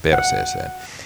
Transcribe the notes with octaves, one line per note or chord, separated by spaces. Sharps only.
F#5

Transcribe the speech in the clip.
perseeseen.